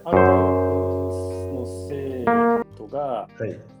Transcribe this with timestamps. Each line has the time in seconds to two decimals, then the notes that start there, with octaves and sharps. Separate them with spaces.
0.13 F#2 C5
2.27 A#3